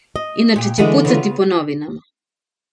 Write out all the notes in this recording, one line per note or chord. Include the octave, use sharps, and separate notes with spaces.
D#5
A#2 G4
D3 E3 G#3 A3 B3 G#4
C#3 B3 F4